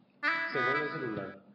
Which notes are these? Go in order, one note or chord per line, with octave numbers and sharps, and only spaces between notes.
D4
E4
B3
E4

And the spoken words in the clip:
se vuelve el celular.